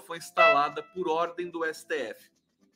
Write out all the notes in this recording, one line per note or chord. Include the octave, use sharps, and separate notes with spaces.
E5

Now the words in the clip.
foi instalada por ordem do STF.